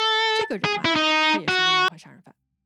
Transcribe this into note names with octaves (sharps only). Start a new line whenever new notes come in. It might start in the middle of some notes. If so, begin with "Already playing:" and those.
Already playing: A4
G#4
E4
D#4
F#4